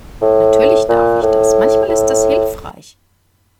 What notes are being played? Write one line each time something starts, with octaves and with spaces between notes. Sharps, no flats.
A2
A#2
A2
A2